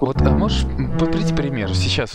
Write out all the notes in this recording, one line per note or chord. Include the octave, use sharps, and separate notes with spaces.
D2
C2
E3
F#2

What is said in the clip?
Вот а можешь вот прийти пример сейчас?